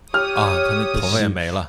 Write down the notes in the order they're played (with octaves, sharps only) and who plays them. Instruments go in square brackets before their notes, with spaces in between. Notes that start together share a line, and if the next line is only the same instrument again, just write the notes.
[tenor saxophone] G4 [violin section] C#5 D#6 [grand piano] F6